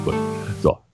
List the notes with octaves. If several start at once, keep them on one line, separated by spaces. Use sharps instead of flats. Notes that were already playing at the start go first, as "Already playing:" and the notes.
Already playing: G#2 D#3 G3
A3 A4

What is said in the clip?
So.